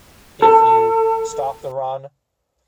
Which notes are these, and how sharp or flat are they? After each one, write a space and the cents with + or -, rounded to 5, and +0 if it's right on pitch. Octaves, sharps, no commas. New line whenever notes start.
A4 +30